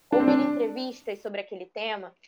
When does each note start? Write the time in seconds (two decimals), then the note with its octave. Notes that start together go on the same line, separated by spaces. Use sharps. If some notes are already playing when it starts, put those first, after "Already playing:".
0.12 D4
0.20 C4
0.28 D4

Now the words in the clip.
Ouvir entrevistas sobre aquele tema.